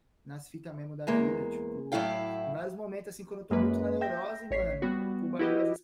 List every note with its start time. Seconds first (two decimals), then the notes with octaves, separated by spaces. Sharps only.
1.07 E2 G#3 A#3
1.92 A2 F#3 G#3 E4 F5 G5
3.50 F#2 G#3 A#3 B4
4.01 E5 G5 G6 A#6
4.51 A1 C#5 B6 C7
4.82 G3 B3 F#4
5.39 E4 F#4 G4 B4 D#5